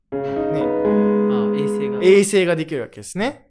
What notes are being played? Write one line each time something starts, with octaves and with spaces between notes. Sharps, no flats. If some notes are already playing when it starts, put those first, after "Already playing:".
C#3
D#4
B3
G#3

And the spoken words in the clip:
うんね、あ衛星が衛星ができるわけですね。